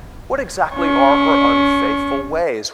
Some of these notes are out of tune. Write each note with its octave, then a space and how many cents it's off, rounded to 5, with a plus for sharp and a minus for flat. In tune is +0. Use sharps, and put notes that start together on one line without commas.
C#4 +30 C#6 -25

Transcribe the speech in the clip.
what exactly are her unfaithful ways?